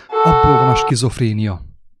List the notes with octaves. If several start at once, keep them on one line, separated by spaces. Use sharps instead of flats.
F#4 A4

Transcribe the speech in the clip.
Abból van a skizofrénia,